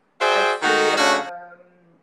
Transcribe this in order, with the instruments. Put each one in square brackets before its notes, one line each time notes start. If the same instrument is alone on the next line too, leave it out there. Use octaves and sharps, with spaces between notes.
[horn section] F#4 G#4 C5 D5 E5 G5
D#3 G#3 D#4 F#4
C#3 A3 C#4 D4 F#4